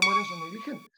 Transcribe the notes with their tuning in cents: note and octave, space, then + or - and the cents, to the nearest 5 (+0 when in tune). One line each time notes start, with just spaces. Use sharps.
C#6 +30